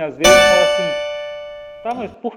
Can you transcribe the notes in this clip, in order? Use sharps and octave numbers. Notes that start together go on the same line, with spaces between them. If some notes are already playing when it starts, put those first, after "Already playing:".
D5 F#5 A5